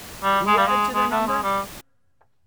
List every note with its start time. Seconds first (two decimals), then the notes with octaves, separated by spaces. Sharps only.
0.23 G3
0.47 G#3
0.57 G3
0.67 G#3
0.94 G#3
1.11 A3
1.27 G#3
1.43 G3